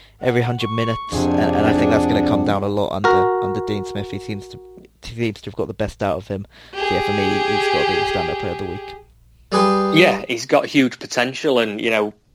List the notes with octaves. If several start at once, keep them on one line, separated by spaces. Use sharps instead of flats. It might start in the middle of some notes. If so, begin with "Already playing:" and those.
F#5
C#6
F2 C3 D4 G#4 F#5
F#4 A#4
G4 G#4
G3 G#4 B4 G5 C6